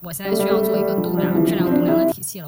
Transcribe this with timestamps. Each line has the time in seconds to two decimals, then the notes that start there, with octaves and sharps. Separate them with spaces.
0.25 G3
0.31 A3
0.39 G3
0.50 A3
0.74 G3
0.98 F3
1.17 G3
1.23 F3
1.35 E3
1.47 F3
1.60 F3
1.66 C4
1.71 D4
1.88 E4